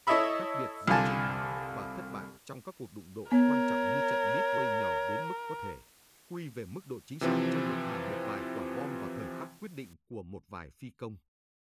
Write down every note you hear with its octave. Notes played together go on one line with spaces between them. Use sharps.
E4 A4 C#5 D#5 E5 B5
C2 D3 F4 G#5 A5
B3 A#4 C#5
C3 E3 F3 C4